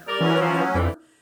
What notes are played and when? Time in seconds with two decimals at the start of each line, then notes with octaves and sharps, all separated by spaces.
0.08 A#4 D5
0.20 E3 F#3 C#4
0.41 F3
0.74 F2 D3 E3